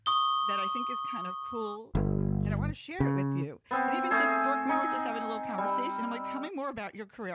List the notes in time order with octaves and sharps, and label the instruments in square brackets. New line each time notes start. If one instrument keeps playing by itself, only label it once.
[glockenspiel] C#6 D#6 G7
[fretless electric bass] G1
C#3
[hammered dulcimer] B3 C4
A3 C4 G#4
D#4 G#5
G3